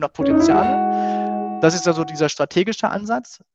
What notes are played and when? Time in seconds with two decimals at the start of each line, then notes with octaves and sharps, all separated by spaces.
0.20 C#4
0.30 D#4
0.40 E4
0.50 G#3 F#4